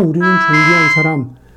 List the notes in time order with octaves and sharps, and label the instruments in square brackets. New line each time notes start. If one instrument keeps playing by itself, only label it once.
[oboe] E4
[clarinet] C6